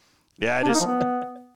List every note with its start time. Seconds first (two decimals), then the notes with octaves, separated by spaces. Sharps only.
0.63 D4
0.69 A#3
0.74 D#4
0.80 F3
0.86 B3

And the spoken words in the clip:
Yeah, I just